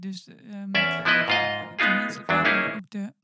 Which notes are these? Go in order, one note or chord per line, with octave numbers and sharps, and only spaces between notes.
E2 C#4 D5 E5
F3 B3 E4 B4 D#5
G#2 F4 D#5
G#3 B3 D#4 F4 G#4
E2 F#3 D4
A#3 C#4 D#4 E4 G#4